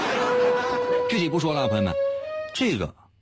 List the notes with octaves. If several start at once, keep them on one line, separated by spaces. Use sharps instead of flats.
B4
C#5
D#5